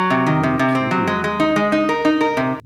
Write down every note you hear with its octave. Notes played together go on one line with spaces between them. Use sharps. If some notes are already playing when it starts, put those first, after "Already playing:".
Already playing: F#3
C3
D#3
C3
C3
C4
F#3
G#3
G#3
D#4
G#3
D#4
A#4
D#4
A#4
C3